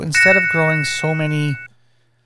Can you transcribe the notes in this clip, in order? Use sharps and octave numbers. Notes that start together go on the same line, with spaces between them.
F#6 A#6 C#7 E7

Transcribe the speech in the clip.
instead of growing so many